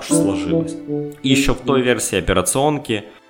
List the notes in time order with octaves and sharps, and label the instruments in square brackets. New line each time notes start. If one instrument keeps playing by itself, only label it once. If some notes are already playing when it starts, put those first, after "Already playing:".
[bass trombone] E3 [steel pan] D4
[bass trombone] E3
D3
C#3
B2